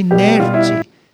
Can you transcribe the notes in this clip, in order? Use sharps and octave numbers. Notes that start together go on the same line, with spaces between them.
B2 G3 G4
B2 G3 F4
E4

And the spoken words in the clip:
inerte